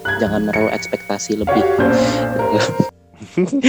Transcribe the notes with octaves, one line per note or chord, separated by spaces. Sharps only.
F#6 G#6
C#7
F#4 G4 C#5 F5
B1 A#2 C#4 D4 C5 G6
A#4 C5